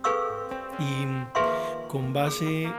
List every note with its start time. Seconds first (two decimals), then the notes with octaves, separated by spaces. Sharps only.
0.04 G#4 A4 B4 F5 C#6 E6
1.35 G#4 B4 E5 F5 C6 C#6
2.27 G#4